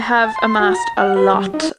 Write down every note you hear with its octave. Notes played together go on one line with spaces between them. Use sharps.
A5
C6
F#4
A#5
F#5
B4
G3
D#4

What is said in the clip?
have amassed a lot